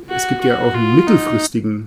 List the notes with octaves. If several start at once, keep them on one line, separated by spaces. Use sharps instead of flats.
F#4
F#4
F4
D#4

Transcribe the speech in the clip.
Es gibt ja auch eine mittelfristige